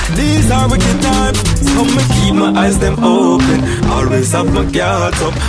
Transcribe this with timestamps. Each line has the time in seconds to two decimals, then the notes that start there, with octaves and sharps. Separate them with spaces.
0.09 E3
0.26 G#2
0.43 A3
0.61 A#2
0.76 F#3
0.94 D4
1.10 G#3
1.27 G2
1.45 E3
1.61 C#4
1.78 B3
1.96 B2
2.12 G3
2.30 D#4
2.47 G3
2.64 D2
2.81 D3
2.98 A#3
3.15 C4
3.32 B2
3.48 G#3
3.66 F4
3.83 G#3
4.00 G#2
4.17 E3
4.33 C#4
4.50 D#3
4.67 G1
4.84 G2